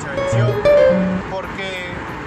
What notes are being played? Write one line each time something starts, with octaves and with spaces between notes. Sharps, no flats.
C#5
A#2
G#4
D5
C5
F#3